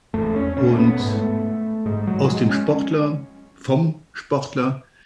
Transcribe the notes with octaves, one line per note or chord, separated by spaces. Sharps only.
E2 A3
C#4
B2 C#4
A3
B3
G#2 A3
G#2 G#3
F#3
F#3
G#3
C#4